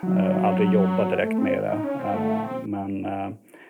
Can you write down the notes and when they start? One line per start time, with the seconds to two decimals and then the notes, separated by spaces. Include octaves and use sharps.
0.03 F#3
1.23 A3
1.38 C4
1.69 D#4
1.84 C#4
1.99 C4
2.14 A3
2.44 C4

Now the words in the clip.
Eh, aldrig jobbat direkt med det. Men